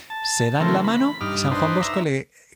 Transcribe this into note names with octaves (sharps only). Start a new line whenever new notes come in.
A5
C#3 E3 A3 C4 A#4
B5
G2 D#4 D6 F6
D4 D#4 B4 C5
E5 A#5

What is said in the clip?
Se dan la mano y San Juan Bosco le